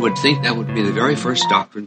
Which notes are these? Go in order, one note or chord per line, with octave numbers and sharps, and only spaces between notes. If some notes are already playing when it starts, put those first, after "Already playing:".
Already playing: F#3 B4 B5
C#3
C#3
A2
F3
F3
A#5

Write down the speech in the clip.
would think that would be the very first doctrine